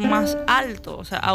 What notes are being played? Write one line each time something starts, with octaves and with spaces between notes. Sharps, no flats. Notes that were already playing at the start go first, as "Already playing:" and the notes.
C4
D4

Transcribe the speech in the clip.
más alto, o sea, a